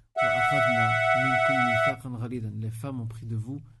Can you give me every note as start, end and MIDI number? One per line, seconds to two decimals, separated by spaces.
0.17 1.89 76
0.17 1.89 78